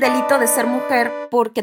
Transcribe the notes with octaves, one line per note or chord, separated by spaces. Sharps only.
D4 B4 D5 D#5 A5 D6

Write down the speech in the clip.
delito de ser mujer porque